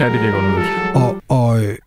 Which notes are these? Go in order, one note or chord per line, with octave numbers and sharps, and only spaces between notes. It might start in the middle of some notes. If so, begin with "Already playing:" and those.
Already playing: A#4
F#3 G#3
F3 G3
G#3
F3 G3 A4
F#3 G#3
F3 G3